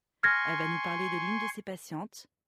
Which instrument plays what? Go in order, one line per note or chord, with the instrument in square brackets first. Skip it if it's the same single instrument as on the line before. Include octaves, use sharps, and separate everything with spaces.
[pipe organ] G#5 C6 C#6 [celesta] F6 G#6 A#6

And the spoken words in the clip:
Elle va nous parler de l'une de ses patientes,